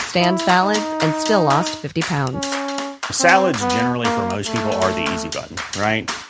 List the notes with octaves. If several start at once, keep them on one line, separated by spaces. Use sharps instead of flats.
E4
D#4
C#4
C4
B3
A#3
A3